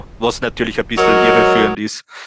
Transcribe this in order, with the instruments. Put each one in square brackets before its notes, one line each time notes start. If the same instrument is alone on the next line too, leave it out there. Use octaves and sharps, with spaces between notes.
[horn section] G#2 C#5 D#5 [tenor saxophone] F#3 [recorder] A#4